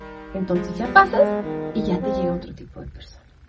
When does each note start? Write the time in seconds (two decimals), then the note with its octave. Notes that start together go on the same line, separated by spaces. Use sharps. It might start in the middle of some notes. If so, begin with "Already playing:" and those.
Already playing: D#3 G3
0.55 F3 G#3
0.85 G3 B3
1.14 G#3
1.44 D#3
1.74 D#3
2.02 C4